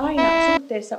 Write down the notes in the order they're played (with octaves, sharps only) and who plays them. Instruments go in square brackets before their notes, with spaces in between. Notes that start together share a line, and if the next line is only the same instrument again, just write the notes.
[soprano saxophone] E4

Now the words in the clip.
aina suhteessa